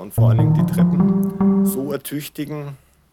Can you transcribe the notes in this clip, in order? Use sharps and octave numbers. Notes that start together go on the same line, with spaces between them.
A#2
D#3
F3
F3
G3
G3